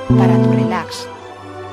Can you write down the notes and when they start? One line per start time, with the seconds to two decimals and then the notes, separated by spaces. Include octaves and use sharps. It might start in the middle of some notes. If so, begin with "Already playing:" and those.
0.10 B2 A3